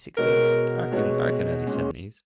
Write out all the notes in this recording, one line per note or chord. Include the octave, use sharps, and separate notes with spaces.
B2 G#3 D#4 F#4 A#4 C#5
B2 G#3 D#4 F#4 C#5
A#2 G#3 C#4